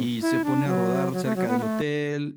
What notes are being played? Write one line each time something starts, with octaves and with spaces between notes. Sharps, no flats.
E4
D4
F#3
F#3
A3
F#3
B3
B3
A3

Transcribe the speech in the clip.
y se pone a rodar cerca del hotel.